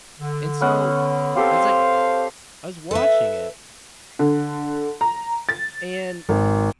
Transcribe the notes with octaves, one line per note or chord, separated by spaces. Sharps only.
D3
B3 C#4 F#5
C4 G4 A4 C5 F5
A4 B4 E5
D3
A#5
A6
G#1